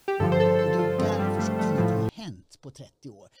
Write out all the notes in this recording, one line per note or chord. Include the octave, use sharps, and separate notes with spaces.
G4
G2 D3 F3 A4
C5
A4
A4
F4
G2 D3 F3 C4
G3
A3
A3
A2 F3